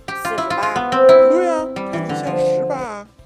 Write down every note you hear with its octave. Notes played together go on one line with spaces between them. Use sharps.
G4
F4
E4
F4
F4
B3
C4
E4
G3
E3
D3
F3